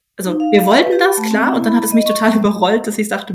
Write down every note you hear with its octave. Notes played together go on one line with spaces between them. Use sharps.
D#4
F5
B4
G4
B5
A3
C4
E4
B5
D#5
C#6
G3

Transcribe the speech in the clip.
also wir wollten das, klar, und dann hat es mich total überrollt, dass ich sagte,